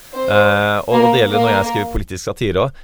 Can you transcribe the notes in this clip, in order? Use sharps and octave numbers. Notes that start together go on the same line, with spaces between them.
C4 C5
A#3 A#4
A#3 A#4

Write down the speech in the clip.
Uh, og, og, det gjelder når jeg skriver politisk satire òg.